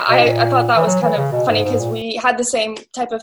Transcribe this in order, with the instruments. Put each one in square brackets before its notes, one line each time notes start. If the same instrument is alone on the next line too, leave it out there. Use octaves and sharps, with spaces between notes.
[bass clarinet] B2
A#2
E3
F#3
E3
C#3
B2
G#2
G#2
A#2